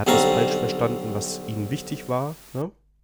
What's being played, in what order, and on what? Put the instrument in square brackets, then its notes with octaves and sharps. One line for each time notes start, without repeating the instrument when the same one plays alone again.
[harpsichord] B1 D3 G3 C4 F5 A#5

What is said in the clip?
hat was falsch verstanden, was ihnen wichtig war, ne?